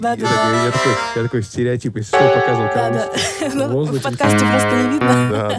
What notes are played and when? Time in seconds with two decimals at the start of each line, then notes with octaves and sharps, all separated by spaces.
0.25 D4 A4
0.53 G3 E5
0.72 G3 C4 E5
0.96 A#3
2.13 G4 A4 C#5 F#5 G#5
4.23 G#2
5.01 B2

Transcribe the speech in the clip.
да, я, да, я, да. Я, такой, я такой стереотип, если что, я показывал Да, да. ну, в подкасте просто не видно. Да,